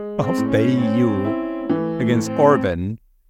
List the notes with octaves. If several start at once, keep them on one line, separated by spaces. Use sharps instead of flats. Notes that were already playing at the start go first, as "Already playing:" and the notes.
Already playing: G#3
C4
A2
C#4
C4 C#4
E4
E3 A3
A3
A2
C4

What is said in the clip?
of the EU against Orban